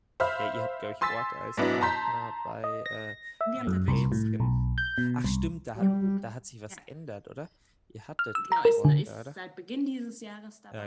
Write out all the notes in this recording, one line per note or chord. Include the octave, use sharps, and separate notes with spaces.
C5 E5 F5 B5 F6
G#5 C6 E6 A6 B6
G#2 F#3 B3 D4 E4
A5 A#5 C6 G6 B6
D#5
A#6
E5
F#2
C2
A2
B1
G6
B2
C2
G3
F6
E6
A#5
A#4
D3